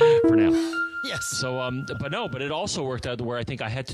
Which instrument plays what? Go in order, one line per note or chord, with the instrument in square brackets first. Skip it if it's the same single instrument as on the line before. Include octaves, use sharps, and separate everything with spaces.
[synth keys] A#4
E4
F6